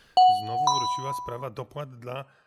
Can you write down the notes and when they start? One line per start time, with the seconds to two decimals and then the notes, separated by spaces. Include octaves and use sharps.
0.17 F#5
0.67 B5